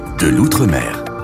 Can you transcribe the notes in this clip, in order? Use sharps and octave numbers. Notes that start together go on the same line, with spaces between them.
B2 F#3 C#4 D#4